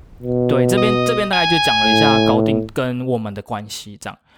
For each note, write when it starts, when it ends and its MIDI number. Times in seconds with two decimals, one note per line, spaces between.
0.22 1.28 47
0.78 1.27 75
1.33 2.30 80
1.85 2.63 45